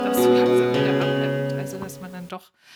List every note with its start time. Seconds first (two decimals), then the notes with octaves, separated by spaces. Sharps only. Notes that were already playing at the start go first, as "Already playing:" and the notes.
Already playing: G#3 B3 C#4
0.17 B2
0.46 B2
0.74 C#3
1.01 C#3